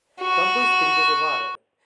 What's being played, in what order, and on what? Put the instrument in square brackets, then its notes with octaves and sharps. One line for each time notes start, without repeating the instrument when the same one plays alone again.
[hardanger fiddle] F#4